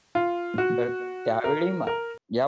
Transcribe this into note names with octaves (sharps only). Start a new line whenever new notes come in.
F4
F#4
A#4
A#4